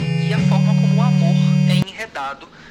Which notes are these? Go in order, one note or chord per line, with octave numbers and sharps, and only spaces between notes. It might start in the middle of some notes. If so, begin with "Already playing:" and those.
Already playing: C#3 E3
D3 F#3